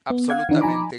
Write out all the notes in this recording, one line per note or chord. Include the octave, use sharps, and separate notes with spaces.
B3
F5 F#5 G#6
D#3 E3 D4 D#4
F3 D#4 G#5 A#5 B5 D6